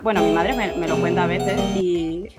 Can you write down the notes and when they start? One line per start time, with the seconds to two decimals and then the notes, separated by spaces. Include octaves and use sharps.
0.16 C#3 E3 G#3 G5
0.52 G#5
0.87 E2 C3 F3 A#3 D4
1.40 F#5
1.48 F5
1.57 A#2 G3 A#3 D#5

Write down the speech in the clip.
bueno, mi madre me, me, lo cuenta a veces y,